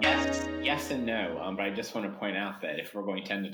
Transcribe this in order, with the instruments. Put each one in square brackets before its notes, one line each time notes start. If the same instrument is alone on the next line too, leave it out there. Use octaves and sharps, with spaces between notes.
[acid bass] E2 [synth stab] C#4 D#4 A#5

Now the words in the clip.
Yes, yes and no. Um, but I just want to point out that if we're going to end up